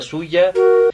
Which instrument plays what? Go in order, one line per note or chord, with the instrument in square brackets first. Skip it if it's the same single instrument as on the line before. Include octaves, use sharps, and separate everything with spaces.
[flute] F#4 [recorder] A#4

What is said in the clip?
suya,